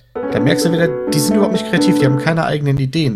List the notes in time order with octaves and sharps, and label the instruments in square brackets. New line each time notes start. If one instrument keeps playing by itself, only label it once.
[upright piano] B3 [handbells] A4
[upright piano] C#4
B3
[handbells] D4
[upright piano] B3
[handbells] A4
[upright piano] B3
[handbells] F#4
[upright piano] A3 [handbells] D4
[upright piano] A3 [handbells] E5
[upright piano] A3 [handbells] A4
[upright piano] B3 [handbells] D4
[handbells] A4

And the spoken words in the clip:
da merkst du wieder, die sind überhaupt nicht kreativ, die haben keine eigenen Ideen.